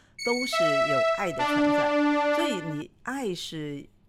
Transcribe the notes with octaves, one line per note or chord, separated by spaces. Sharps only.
C#7
E5
D4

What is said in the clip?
都是有爱的存在，所以你爱是，